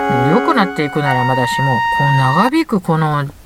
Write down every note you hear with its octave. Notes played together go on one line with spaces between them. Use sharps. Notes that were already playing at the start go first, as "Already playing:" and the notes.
Already playing: C#4 G#4 F#5
A#5